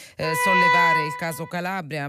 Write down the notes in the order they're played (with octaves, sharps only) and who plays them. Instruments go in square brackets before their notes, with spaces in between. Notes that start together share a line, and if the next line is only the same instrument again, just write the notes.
[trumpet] B4